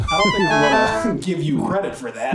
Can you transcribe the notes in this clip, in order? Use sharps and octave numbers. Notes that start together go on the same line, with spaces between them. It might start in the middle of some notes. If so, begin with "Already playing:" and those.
D6
C6
B5
A5
A3 G#5
B5
A3 A5
E4